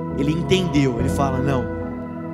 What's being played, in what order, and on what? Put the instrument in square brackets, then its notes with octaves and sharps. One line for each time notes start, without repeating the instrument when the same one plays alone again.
[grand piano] C#2
[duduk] C#3
[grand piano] A1 C#5 [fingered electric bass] F2 F3 [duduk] B4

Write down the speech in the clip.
ele entendeu, ele fala: não